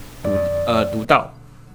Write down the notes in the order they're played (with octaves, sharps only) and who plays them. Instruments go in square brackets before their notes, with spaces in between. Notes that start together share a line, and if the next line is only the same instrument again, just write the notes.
[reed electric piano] F2 D5